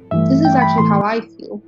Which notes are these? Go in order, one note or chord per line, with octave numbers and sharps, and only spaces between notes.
G2 E3 A3 E5
G5
B5
A2 E3 A3 C6